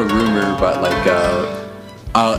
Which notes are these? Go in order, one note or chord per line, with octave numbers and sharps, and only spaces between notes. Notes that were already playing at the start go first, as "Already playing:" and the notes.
Already playing: A3 A#4
F#3 C#5
C5
C#3 C#5
C#3
C#3
C#3
B4
A3 C5
A3
G3